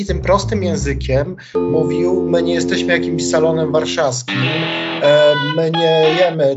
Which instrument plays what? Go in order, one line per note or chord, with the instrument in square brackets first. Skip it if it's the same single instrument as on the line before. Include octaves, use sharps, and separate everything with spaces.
[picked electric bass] C#2
B1
A1
G2
C2
[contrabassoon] F2 [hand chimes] A4
[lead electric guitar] G2
E3 G#3
B4
G#5
F4 F#4